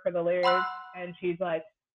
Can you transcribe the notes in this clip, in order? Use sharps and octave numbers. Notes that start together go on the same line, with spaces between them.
F#5 B5 C6 E6 F#6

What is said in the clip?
for the lyrics. And she's like,